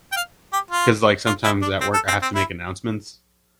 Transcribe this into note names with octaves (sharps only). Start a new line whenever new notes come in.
G5
F5
G4
F4
F4
E4
D4
C4
A4
C4
C4
E4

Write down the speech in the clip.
because like sometimes at work I have to make announcements,